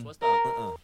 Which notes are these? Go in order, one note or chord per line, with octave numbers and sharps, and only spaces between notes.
A#4